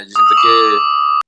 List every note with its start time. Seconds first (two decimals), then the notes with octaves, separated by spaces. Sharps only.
0.16 D#6
0.26 E6
0.37 D6